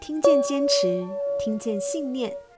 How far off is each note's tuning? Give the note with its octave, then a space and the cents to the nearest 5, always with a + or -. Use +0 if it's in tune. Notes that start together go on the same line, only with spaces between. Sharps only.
C#5 +35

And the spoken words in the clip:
听见坚持，听见信念，